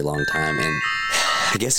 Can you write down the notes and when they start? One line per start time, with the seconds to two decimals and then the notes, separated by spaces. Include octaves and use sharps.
0.14 G6 A6
0.31 C#6 A#6 C7
0.59 C#6 A6 B6 D#7 E7
0.81 D#6 E6 A6 A#6 C7 F7
1.03 E6
1.26 D#6 E6 A#6 B6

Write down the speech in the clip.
long time, and I guess